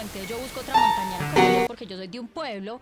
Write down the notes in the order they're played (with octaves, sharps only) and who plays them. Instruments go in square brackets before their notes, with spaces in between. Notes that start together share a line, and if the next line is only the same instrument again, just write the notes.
[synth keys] C#7
[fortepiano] A5 A#5
[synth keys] D3
[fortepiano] F#3 F#5 [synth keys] B3 G4 A#4